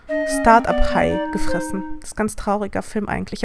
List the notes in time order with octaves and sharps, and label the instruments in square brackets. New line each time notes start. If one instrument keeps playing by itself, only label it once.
[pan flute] D4 [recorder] D#5
[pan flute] C#4
C4
[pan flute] B3 [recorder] D5
[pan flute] B3
D#4
[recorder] C5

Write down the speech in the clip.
Start-up-High gefressen. Das ist ein ganz trauriger Film eigentlich.